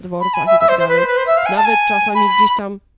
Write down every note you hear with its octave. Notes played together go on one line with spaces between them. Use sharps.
B5
G#5
E5
E5
C5
C5
B4
C5
B4
C5
E5
F5
G#5
A5
G#5
B5